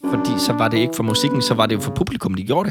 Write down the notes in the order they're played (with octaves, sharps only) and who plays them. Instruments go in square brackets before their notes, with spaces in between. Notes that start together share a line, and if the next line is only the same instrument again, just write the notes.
[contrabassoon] F#2 [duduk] D4
[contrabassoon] E3
[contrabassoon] G1 [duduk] B4
[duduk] C#3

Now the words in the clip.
fordi så var det ikke for musikken, så var det jo for publikum, de gjorde